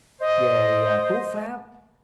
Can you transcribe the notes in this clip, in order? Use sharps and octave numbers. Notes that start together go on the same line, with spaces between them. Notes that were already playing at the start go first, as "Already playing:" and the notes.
C5 D#5